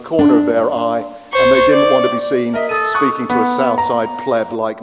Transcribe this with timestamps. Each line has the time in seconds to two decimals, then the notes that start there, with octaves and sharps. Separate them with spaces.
0.19 D4
1.32 C5 C#6
1.72 D5
2.53 A#4 D#5 E5
2.69 A4 D#6 D#7
2.94 C#6 D#6 F#6
3.30 B3
3.78 A#5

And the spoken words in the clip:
corner of their eye, and they didn't want to be seen speaking to a Southside pleb like